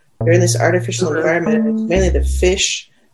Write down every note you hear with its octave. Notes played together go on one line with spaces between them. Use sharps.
A#2
A3
C2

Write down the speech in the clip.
They're in this artificial mm-hmm. environment. Mainly the fish